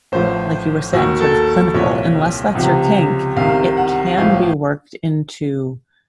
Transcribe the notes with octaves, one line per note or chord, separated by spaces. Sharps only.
A1 A2 F3 C5
D#2 D#3 F#4
A4
C2 A#2 F3 C#5
C#2 C3 F3
C2 C3 D#3 F5
F#5
A1 A2 F3 F5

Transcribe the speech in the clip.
like you were saying sort of clinical. Unless that's your kink it can be worked into